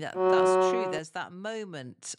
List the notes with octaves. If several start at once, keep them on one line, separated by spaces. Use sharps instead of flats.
F#3